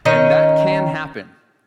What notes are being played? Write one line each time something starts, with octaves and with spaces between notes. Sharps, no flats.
D#3 C#4 D#5